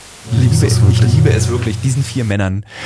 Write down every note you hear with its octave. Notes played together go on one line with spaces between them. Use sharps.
F#2 A#2